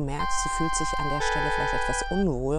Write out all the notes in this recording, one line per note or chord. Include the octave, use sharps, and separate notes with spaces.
G5 C6
A4 B4 G#5